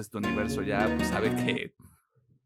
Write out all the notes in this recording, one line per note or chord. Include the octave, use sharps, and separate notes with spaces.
D#2 C#4 F4
C#3
D#2
F4
B3 D#4
F#3 D#4 F#4
C#4 F4
B2 D#4 F#4
D#4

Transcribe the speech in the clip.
este universo ya, pues sabe que